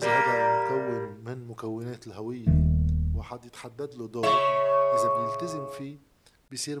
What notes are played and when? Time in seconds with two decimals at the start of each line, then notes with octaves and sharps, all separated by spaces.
0.02 G3 A#3
2.47 D#1 D#3 A3
4.23 C#3 C#5 E5